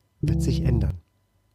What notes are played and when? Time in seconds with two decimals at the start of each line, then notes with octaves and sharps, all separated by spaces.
0.23 D3
0.27 C#2 E3
0.65 C#2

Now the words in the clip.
wird sich ändern.